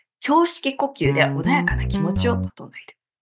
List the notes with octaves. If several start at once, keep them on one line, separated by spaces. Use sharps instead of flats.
C#3
F3
B1
G3
F#2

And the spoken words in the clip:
胸式呼吸で穏やかな気持ちを整える。